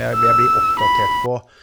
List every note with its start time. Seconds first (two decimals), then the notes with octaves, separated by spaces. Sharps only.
0.14 E6
0.79 B5